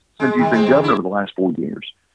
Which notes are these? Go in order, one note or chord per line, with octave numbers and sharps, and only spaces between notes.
G#3
D#3
G#3 C4
E2
E4